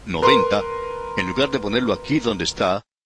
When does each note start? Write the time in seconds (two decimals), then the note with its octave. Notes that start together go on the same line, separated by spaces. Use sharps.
0.22 A#4 B4 C6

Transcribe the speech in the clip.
90, en lugar de ponerlo aquí donde está,